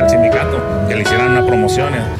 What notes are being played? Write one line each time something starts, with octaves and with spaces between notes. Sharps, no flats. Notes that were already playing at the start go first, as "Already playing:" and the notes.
Already playing: C#3 A#3 D4 E4 E5
C#3 E3 G#3
F#4 F#5
D#3 F#3 A3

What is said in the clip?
al sindicato, que le hicieran una promoción, ¿eh?